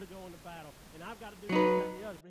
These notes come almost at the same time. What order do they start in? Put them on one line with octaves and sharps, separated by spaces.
F#3 D#4 B4